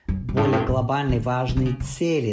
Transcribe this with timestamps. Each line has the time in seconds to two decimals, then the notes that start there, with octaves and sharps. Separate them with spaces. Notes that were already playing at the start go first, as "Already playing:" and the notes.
0.09 F#2
0.29 G2
0.37 A2
0.44 G2
0.52 A2
0.60 G2
0.68 A2
1.09 D3
1.49 C#3
1.57 D3
1.65 C#3
1.80 C#3